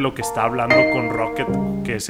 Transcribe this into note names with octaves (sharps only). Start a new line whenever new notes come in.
A#3 A5
D#4 D#5 C7
C#2 G3